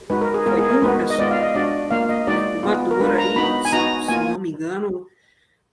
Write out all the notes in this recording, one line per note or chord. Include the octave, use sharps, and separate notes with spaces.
G#3 D#4 F#4 B4
A#4
G#4
G#3 B3 F4 A#4
G#4
A#4
G#3 B3 D#4 F#4 B4
D#5
G#3 B3 F4 D5
F5
D#5
G#3 D4 F#4 D5
A#3 F4 F5
D#5
G#3 D#4 F#4 D5
B3 F4
A#4
G#3 D4 F4 B4
A#5
B3 D#4 F#4 B5
G#5
B3 D#4 F#4 A#5
A#3 F4 G#5